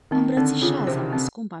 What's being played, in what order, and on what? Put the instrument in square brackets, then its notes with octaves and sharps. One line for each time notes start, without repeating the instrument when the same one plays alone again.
[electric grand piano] D#3 [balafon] C4
[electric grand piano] D3 [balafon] C4
[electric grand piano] C#3 [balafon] F4
[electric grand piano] C3 [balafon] C5
[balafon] C4